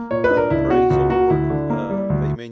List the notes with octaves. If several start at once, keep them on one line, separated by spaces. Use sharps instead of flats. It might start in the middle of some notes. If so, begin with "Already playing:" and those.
Already playing: A#3
A#2 C#5
B4
D4
A#4
C#2 E4
B2 F#4
C#2 F#4
A#3 F#4
D2 E4
D3
A#3
G3
D2